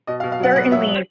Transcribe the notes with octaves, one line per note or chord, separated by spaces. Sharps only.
B2 D#5
F5
B2
F5
F#3 F#5
B3 F#5
F#3 E5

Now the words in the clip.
Certainly.